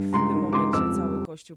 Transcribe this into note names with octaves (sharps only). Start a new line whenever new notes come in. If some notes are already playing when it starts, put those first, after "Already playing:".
Already playing: G2
C#2 A#5 C6
D#3
C#2 C6 D6
F2 D6 E6
G3